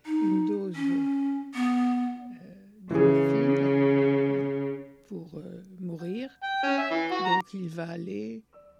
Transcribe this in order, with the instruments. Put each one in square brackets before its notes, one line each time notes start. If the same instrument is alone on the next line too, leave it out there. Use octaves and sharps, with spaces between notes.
[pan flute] D#4
C#4
B3
[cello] C#3 [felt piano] E3 G#4
[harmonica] G5
C#4
E5
E3
F#4
A#5